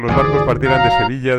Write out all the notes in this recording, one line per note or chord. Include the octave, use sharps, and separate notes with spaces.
G#1 D2 E3 G#4 D5
F#3 F5 A#5